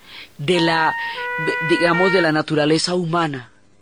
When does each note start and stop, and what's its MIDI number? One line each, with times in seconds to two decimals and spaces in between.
0.56 1.12 82
1.17 1.92 71
1.92 2.22 70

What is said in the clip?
de la, digamos, de la naturaleza humana.